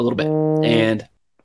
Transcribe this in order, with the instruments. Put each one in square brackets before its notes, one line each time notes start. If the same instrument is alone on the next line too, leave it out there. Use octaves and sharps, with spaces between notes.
[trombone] D#3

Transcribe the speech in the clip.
a little bit. And